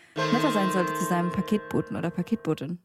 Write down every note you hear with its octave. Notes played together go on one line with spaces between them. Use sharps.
D#3 A3 C5